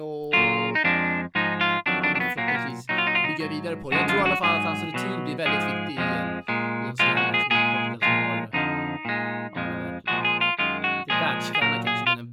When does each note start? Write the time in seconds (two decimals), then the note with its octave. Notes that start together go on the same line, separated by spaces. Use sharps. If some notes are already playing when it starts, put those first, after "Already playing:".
0.33 A#2 F#3 F4
0.75 D#4
0.84 F2 F3 G#3 D4
1.35 G#2 F3 G#3 D#4
1.61 F4
1.86 F2 D#3 F#3 D4
2.04 D4
2.15 D4
2.20 B3
2.37 A#2 F#3 A#3
2.48 B3
2.55 A#3
2.89 A#2 F#3 D#4
2.98 F4
3.07 D#4
3.15 F4
3.24 D#4
3.40 G#2 F#3
3.91 F#2 D3 F3 G#3 F#4
4.09 F4
4.26 F#4
4.43 G#2 F#3 G#4
4.94 B2 F#3
5.46 G#2 F3 G#3 G#4
5.97 F2 F3 G#3
6.48 A#2 G#3
6.99 A#2 F3 G#3 F4
7.17 F#4
7.34 G#4
7.51 A#2 G#3 G#4
8.02 A#2 F3 G#3 F4
8.53 F2 D3 F3 D#4
9.05 A#2 G#3
9.56 F2 F3 G#3
10.07 A#2 F3 G#3 F#4
10.25 G#4
10.41 F4
10.59 F#2 D#3 G#3 F4
10.84 F#4
11.10 A#2 F3 G#3 G#4
11.55 G#4
11.61 A#2 F#3 A#4
11.87 G#4
12.07 F4